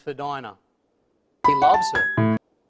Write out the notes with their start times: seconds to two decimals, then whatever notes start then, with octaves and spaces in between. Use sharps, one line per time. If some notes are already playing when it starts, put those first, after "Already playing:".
1.44 B5
1.62 F#5
1.74 A5
1.95 G#6
2.17 A2